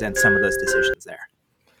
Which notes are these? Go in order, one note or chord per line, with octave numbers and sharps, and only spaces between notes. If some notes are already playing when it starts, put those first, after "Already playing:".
Already playing: G4 C5
G4 C5 G#6
G4 C5 G6